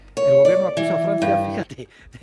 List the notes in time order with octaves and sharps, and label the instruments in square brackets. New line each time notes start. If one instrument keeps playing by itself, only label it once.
[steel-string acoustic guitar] C#5
D5
E3
G2